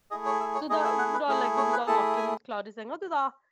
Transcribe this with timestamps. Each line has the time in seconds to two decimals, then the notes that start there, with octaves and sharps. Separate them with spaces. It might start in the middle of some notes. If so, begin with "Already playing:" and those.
0.11 A3 E4 G#4 D#5
0.26 C#5
0.40 E5
0.55 C#5
0.70 A3 E4 G#4 D#5
0.85 E5
0.99 F#5
1.14 B4
1.28 A3 E4 G#4
1.43 A4
1.57 C#5
1.73 B4
1.87 A3 E4 G#4 A4
2.16 G#5